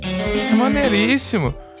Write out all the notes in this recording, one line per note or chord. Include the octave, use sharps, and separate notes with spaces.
F#3
G#3
C4
A3
G#3
E3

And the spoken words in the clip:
É maneiríssimo.